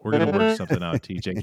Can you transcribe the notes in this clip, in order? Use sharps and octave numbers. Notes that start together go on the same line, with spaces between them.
D3
E3
D3
G3
A3